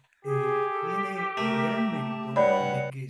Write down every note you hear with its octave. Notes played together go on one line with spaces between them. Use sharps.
G4 G#4
A4
A3 A#4
A5
G2 C#5 D5 F#5 B5